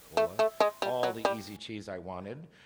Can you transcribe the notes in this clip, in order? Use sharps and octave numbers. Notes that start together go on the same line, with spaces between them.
A3
A3
G#3
G3
F#3
G3